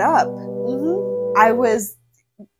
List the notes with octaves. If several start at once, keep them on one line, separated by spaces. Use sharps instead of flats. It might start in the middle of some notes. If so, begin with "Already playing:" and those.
Already playing: B2 G3
B4
B4
B4
A2 G3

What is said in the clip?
up. mm-hmm. I was